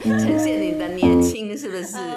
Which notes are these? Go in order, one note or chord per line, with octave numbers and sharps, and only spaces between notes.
A2
D#4
F2